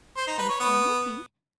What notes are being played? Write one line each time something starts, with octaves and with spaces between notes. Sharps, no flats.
C5
D#4
B4
C#5
B3